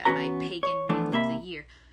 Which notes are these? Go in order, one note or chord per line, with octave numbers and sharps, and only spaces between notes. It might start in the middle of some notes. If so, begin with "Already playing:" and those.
E3 B3 C#4 F#4 B4 A#5
C#5
E3 F3 A3 B3 D4
C3 A#3 E5 B5